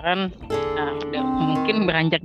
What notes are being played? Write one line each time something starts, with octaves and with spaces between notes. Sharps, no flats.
D3 G#4 A4
C4
D#3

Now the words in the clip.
kan? Nah mungkin beranjak